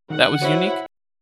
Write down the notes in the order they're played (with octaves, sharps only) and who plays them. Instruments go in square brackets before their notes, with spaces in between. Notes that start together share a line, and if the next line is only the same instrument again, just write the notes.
[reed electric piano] D#3 [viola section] F#5
[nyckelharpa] E4 [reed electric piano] F#4 C5 C#5